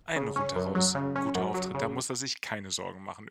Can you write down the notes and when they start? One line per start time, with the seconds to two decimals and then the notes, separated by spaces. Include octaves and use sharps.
0.16 C#3
0.36 C#4
0.56 F#2
0.75 F#3
0.95 C#3
1.16 C#4
1.35 F#2
1.54 F#3
1.74 C#3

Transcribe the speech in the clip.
Ein rundheraus guter Auftritt, da muss er sich keine Sorgen machen.